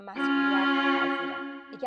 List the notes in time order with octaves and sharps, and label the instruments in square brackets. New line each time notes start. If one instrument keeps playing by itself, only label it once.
[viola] C#4 F4